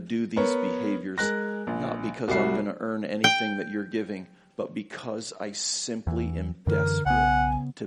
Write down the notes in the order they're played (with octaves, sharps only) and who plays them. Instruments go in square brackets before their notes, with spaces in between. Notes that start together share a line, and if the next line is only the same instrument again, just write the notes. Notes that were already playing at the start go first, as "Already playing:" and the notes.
[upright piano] B3 A#4 C#5
G#3 A#4 F#6 A#6
A#1
C2 G3 F#4 E5 C7
[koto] G5
[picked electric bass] E2 E3
[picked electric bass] F#2 E3 [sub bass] D3 [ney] A#4
[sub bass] B1 [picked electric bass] C#3 B3 [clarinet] F#5 [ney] G#5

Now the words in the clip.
do these behaviors not because I'm going to earn anything that you're giving, but because I simply am desperate to